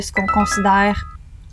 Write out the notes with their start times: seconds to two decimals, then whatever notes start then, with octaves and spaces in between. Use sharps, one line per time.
0.17 B6
0.28 E6
0.40 D#6
0.52 G#6